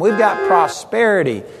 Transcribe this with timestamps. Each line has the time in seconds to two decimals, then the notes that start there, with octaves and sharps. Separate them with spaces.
0.07 F4 G#4 C5 F5 G#5
0.37 G4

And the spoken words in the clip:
We've got prosperity.